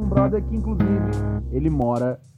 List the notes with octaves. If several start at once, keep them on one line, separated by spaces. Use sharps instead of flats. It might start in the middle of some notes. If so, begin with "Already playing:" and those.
Already playing: C2 A#2
C3 C4
G#2 G#3